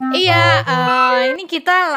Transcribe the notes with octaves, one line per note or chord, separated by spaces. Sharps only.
C4
A2
E3
E6
C5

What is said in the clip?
iya eh, ini kita